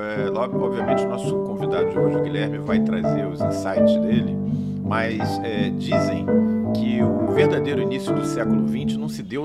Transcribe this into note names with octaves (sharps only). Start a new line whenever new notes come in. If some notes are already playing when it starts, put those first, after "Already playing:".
G3
G3
G5
G3 E5
G3
G3 G4
A4
D3 B4
B4
D3
D2
D3 E5
G2 E5
A3 D5
G1
G1
G2
G2 G5
G1
G2 E5
A3 B4
A1
G2
E4
G4
D3 A4
G3
D3 E4
D2
D2